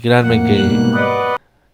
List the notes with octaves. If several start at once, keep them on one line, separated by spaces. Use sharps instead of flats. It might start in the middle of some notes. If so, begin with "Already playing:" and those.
F2 A2 A#3 F#5
G#2 B2 G3 A#3 F#6
B4 D5 D#5 F#5